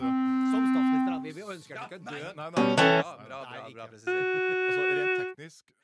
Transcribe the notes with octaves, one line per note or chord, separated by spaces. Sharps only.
C4
B2 G3 C#4
E3 C#4 A4 G5 A5
F#4